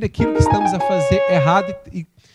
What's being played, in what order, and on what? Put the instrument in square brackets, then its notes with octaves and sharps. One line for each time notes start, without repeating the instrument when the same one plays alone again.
[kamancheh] D#4 [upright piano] A#4
[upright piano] A#4
A#5
G#5
G#5
G5
[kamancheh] C#5 [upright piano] G#5